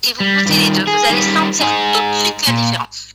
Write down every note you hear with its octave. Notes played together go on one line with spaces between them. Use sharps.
G3
G2 D#3
G#4
D#3 G3
D#4 G#4
A#2